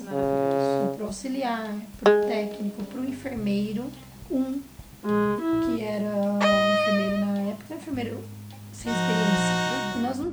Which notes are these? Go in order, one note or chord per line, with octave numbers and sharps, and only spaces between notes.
C#3
G#3
G#3
E4
D#5
F3 D#4 F#4